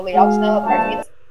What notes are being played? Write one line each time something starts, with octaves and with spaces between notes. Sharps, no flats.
G#3 F#4 G#4 F5
A#1 G2 F3 A3 A5